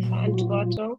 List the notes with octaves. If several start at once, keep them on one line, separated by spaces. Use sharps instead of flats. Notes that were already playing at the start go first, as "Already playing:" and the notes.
Already playing: A#2 F#3
F4
F#4
F4